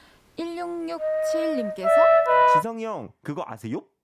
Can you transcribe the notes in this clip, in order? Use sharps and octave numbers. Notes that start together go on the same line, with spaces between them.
D#5
D5 E5
B4 D#5